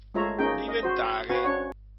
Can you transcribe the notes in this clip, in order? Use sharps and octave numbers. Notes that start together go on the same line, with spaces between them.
G#3 A3 F4 C#5 E5 A#5
A#3 C#4 D#4 G#4 G5
D#5
F#4 C5
C4 F#4 B4 F5 G#5
C#4 D4 C#5 F#5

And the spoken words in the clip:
diventare